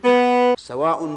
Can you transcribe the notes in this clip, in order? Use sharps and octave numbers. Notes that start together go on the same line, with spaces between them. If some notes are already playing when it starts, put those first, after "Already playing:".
B3